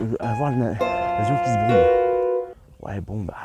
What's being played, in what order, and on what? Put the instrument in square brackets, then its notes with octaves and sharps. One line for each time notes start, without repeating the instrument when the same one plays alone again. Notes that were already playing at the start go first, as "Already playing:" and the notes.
[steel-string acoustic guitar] G#5
[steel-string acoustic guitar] F#2 C5 A5 [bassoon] F4
[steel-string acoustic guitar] F#4 A#4 B4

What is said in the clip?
à avoir la, vision qui se brouille ouais bon bah